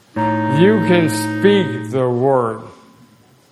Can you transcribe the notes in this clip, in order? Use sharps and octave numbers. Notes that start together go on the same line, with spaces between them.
A2 D#4 C#5 A#5